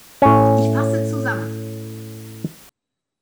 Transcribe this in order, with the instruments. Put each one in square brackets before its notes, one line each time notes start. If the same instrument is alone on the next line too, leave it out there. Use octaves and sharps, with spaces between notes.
[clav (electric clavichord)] A2 C#4